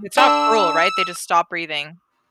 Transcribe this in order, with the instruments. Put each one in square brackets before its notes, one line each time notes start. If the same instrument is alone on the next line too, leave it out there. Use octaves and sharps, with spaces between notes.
[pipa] D3 D4 [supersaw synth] E6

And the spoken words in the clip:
It's not cruel, right? They just stop breathing.